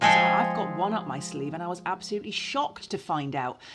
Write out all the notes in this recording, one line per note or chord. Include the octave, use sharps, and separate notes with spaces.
F3 G#3 G#4 A4 G5 G#5